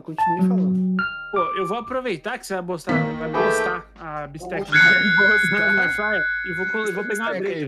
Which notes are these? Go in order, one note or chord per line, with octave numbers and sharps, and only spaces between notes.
A5
F#3
F6
D6
D#3 E3 A#3 B6
A3 G4 G#4 B4 B5
F6 F#6 G#6 C7 C#7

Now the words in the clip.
Continue falando. pô, eu vou aproveitar que você vai bostar, vai bostar a bisteca na, na air fryer e vou, eu vou pegar uma aí, breja.